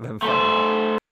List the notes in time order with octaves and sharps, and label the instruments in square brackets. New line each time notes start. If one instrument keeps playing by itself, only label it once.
[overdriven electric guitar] A3 C5